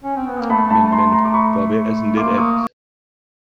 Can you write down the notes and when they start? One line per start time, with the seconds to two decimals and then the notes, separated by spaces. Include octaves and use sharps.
0.04 C#4
0.16 C4
0.26 B3
0.39 A#3
0.50 A3 A5 B5
0.70 A5 B5
0.91 A#5 C6
1.12 A#5 C6
1.25 D6
1.34 B5 C#6
2.17 A#3 C6 D6
2.37 C#6 D#6